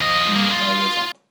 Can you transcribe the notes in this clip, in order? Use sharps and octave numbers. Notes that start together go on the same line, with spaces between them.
F3 D#5
A#3 G#4
F4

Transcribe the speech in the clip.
Mm, ja, det är sant.